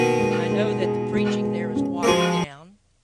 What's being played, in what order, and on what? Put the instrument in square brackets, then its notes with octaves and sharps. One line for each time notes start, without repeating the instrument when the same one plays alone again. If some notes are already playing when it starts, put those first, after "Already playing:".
Already playing: [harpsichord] B2 D#3 [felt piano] A#3
[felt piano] G#3
G#3
G#4
G#3
G#4
C#4
[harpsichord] A#3
[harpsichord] F3 G#3 [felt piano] F#4